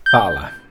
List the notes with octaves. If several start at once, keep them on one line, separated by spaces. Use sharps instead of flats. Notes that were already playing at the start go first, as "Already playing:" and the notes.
G6